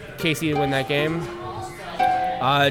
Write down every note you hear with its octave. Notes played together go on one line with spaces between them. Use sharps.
A#4 D5
G#4 G5
F4
E4 C5 F#5 G5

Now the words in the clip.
KC to win that game. Uh,